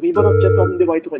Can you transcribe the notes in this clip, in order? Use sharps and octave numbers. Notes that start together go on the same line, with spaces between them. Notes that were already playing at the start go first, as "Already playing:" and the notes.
G2 A4 A#4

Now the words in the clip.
ғибадат жасадым деп айтуға